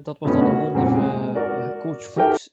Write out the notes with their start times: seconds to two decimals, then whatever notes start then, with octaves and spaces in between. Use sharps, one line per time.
0.24 G2 B2 A3 B3 C#4
0.41 F#4 A#4
0.75 A#2 G3 C4 C#4 F#5
0.96 G#3
1.35 F#4 A#4 D5
2.16 F#4 G4 A4 A#4 E5 G5